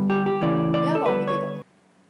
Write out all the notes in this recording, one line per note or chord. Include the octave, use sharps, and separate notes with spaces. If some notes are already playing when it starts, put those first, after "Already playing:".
Already playing: D3 G3 B3
G4
G4
C#3 E3 A3 D5
D5
A4
D3 G3 B3 B4
C#5